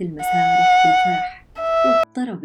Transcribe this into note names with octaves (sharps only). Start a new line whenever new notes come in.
F#5
E5